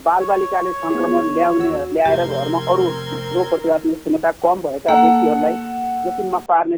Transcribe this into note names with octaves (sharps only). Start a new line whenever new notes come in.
C#5
B3 E4 G#4
E2 F#4 E6
F1 C4 G4 A#4 C6 G#6
A#3 A4 F#5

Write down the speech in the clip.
बालबालिकाले संक्रमण ल्याउने ल्याएर घरमा अरू रोग प्रतिरोधात्मक क्षमता कम भएका व्यक्तिहरूलाई जोखिममा पार्ने